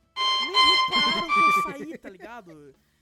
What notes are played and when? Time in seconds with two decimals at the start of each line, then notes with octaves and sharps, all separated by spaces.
0.18 C6
0.54 C6
0.92 C6
1.29 D6